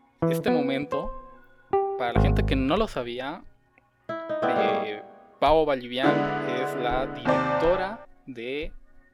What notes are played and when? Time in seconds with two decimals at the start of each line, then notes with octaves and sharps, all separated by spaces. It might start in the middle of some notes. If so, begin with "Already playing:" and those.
0.22 E3
0.48 B3
0.92 C5
1.73 G4
2.16 G#1
4.09 E4
4.29 D#4
4.42 B3 C4 E4 D5
4.56 G3 G#3 A#3 G#4
4.68 C#5
6.03 D3 G#3 B3 D4 E4
7.25 D#2 C3 C5 D5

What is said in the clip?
este momento, para la gente que no lo sabía, eh, Pau Vallivian es la directora de